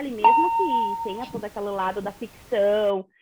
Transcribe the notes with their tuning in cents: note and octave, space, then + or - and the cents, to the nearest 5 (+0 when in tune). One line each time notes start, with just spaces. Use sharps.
A#5 -30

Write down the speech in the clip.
ali, mesmo que tenha todo aquele lado da ficção,